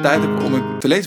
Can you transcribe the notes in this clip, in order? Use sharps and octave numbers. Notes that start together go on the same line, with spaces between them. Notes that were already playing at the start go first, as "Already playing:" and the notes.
Already playing: D#3 G#3
G#2 C3
D#4